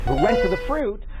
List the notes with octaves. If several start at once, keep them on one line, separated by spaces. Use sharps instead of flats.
F#5
F5
B4